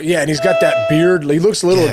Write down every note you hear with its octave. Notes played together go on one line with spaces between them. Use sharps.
E5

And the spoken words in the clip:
Yeah, and he's got that beard. He looks a little Yeah.